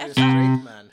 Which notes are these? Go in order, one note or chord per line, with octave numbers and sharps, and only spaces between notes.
C3